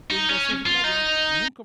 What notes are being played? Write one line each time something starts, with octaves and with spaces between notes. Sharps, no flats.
D#4
C#4
F4
D#4